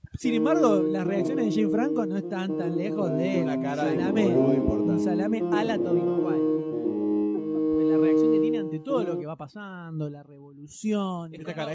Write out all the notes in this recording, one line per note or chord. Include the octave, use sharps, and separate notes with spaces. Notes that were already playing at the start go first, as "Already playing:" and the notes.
D#3
F3
C3
D#3
D#3
F3
D#3
F3
D#3
D#3
C3
D#3
F2
G#2
A#2
C3
C3
G#2
F3
D#3
F2
G#2
A#2
F3
F3
D#3
D#3
A#2
G#2
D#3
D#3
F3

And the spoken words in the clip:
Sin embargo, las reacciones de Jane Franco no están tan lejos de Tiene una cara un de salame, boludo un importante. salame a la Toby Maguire. Porque la reacción que tiene ante todo lo que va pasando, la revolución, Esta cara,